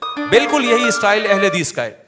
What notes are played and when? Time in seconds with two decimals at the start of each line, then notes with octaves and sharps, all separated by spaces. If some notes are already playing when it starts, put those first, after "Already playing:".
0.02 D#6
0.17 D4
0.35 A#3
0.49 G#4
0.66 D4
0.83 F6
1.10 D#5
1.26 D5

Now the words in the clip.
بالکل یہی اسٹائل اہل حدیث کا ہے